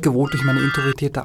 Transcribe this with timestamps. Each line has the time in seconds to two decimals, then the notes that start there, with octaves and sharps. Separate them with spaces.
0.25 D#6 F6 B6
0.41 D#6 F6 F#6 A6 C7
0.59 D6 D#6 G6
0.78 D#6 G#6 E7 F7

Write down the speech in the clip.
gewohnt, durch meine introvertierte